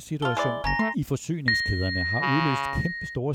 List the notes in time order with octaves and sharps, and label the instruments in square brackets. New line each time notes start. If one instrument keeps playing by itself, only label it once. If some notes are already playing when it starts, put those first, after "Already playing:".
[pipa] F4 A4 [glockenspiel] G7
[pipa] G#3 E4 D5
[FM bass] F#1 [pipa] C#4 [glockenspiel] G#5 A#5 A#6
[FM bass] A3 [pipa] C6
[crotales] A#6
[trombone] C#3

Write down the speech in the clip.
situation i forsyningskæderne har udløst kæmpe store